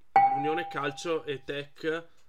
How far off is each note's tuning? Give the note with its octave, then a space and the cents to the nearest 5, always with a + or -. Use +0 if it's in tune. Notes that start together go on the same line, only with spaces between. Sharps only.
G5 +25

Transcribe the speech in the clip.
l'Unione Calcio e Tech